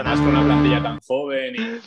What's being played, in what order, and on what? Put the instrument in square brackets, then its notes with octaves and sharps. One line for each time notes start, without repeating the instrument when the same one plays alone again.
[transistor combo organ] D2